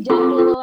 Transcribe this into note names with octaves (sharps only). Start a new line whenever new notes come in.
C4 F4 A4 C6 D6
F4 A4